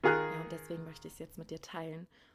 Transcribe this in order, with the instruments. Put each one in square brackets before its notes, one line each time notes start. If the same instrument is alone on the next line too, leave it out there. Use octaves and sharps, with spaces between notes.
[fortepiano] D#3 F4 G#4 A#4 F#6